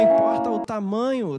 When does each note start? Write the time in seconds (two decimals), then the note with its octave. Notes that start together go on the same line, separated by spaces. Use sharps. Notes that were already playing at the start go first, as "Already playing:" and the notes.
Already playing: A#3 E4 A#4 E5
0.10 C#4 F#4
0.31 A#3